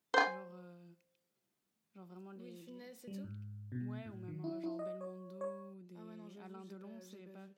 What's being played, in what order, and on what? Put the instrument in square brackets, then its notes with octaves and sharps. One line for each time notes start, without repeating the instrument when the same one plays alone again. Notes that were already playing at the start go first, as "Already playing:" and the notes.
[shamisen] C5 G#5
[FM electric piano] G3
G#2
B2
A2
D#3
E4
E4
D#5
C#5
C#5